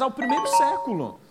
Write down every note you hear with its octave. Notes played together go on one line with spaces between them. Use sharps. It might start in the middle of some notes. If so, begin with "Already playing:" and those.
F5
A5
C#6
C#5
A#5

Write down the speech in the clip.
ao primeiro século.